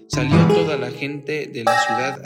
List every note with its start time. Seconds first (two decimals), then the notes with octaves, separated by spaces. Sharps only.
0.13 G#1 D3
0.31 G2 B2 E3 G3 G#3
0.50 G#4
1.67 D5 G5 G#5 E6 A#6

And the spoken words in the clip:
salió toda la gente de la ciudad